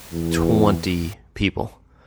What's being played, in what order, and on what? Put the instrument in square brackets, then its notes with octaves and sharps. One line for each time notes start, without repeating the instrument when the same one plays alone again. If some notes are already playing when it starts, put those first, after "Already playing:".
[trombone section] E2